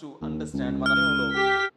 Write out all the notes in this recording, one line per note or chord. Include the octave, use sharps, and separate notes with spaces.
D#2
C#2
F6
G4 B6